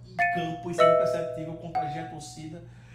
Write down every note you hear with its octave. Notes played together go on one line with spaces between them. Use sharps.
F5 A6 C#7 D#7
B4 D#5 E5 E6 C#7 F#7
F#5